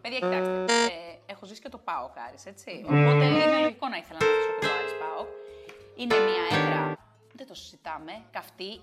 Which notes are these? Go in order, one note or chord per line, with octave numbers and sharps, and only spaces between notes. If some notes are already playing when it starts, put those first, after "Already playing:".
F#3
A#3 F5
D3
D#4
A4 A#4 C5
G#4 C5 E5
B3 F4 A4 B4 D5
D#3 B3 D4 G4 C#5